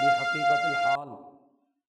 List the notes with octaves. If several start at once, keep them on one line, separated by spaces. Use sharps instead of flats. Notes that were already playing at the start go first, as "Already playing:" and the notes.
Already playing: F5